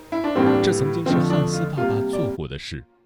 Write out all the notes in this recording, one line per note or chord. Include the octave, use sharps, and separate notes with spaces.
E4
D4
A2 E3 G3 A#3 C4
D4
F2 D3 F3 A3 C4
D4
F4
C3 G3 A#3 F4
D5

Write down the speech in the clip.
这曾经是汉斯爸爸做过的事，